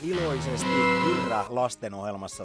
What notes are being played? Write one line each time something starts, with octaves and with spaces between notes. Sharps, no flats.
D#2
F#3 C4 B4 C6 E6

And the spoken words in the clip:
iloisesti Hyrrä lastenohjelmassa